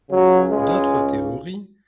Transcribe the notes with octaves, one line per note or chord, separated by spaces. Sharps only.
C#2 C#3 F#3
G#3